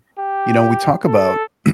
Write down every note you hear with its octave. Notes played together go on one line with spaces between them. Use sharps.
G4
A4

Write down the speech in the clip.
You know, we talk about